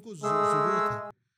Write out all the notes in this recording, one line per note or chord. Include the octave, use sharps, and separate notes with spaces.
G#3 A3 G#4 E6